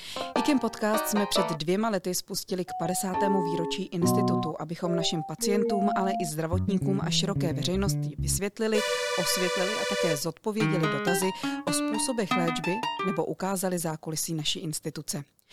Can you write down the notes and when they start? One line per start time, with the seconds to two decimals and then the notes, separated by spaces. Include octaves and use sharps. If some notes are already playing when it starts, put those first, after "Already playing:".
0.16 C4 F5
0.36 A#3 G4 G#5 A5
0.94 D#4 F#4 G4 D5 D#5
1.15 G#4 C5 G5 A#5
1.36 A3 A#3 B4 D5 E5
2.68 F#5
3.14 C#4 G#4 A5
4.02 B2 F#3 F#5 C6
4.83 G4 D5 E5
5.02 G5
5.39 A#3 A#4
5.65 A3 F5
6.53 F#2
6.68 F#3
6.81 C#3
7.02 E3
7.36 C#3
7.51 C3
7.74 C2
7.86 D3
8.18 C#2
8.75 B4 D5
10.60 D#3
10.83 G#3
11.07 G4
11.22 A#5
11.43 C#4
11.67 D4
11.94 A#5
12.31 B3
12.47 B3
12.64 A5
12.83 A#5
12.99 G4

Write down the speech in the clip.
IKEM podcast jsme před dvěma lety spustili k 50. výročí institutu, abychom našim pacientům, ale i zdravotníkům a široké veřejnosti vysvětlili, osvětlili a také zodpověděli dotazy o způsobech léčby nebo ukázali zákulisí naší instituce.